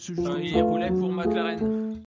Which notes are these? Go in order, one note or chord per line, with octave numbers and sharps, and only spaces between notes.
F3
A3 F4 B4
F#3
A3 F4 G#4
A3